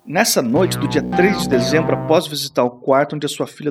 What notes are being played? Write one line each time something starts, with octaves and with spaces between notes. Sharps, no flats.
B1 B2 F#5
F3 G5
C3 D#4 A#4 E5